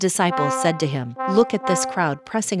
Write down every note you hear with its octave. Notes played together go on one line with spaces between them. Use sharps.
C4
C4
C4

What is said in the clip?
disciples said to him, Look at this crowd pressing